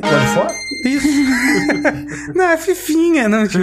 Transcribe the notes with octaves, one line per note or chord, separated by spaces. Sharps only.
G#3 D#4 A#4
C7
D4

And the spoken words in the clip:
God of War? Isso. não, é fifinha, não, tio.